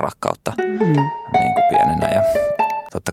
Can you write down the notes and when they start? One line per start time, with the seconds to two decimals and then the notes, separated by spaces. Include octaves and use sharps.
0.58 F#4
0.80 A4
0.97 A#5
1.34 F#5
1.57 F5
1.73 G#5
2.02 E5
2.35 D5
2.59 A5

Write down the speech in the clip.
rakkautta Mm. niin kuin pienenä. Ja totta